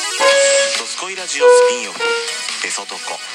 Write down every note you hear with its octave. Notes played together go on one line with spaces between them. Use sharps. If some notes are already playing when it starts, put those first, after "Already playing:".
C#5
B4
A#4